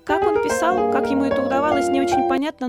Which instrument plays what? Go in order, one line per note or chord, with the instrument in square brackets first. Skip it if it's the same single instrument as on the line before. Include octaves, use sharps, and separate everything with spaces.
[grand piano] G4
G#4
A#4
[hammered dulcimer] A#3 [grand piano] C5
[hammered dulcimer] G2
[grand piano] G#4
[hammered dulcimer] D#3
[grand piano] A#4
[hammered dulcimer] G2
[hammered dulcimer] G3 [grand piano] C#5
[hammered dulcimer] F4
[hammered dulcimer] C#4 [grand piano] F5
[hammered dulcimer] C#4
[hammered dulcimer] F4 [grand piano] G5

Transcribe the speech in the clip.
как он писал, как ему это удавалось, не очень понятно,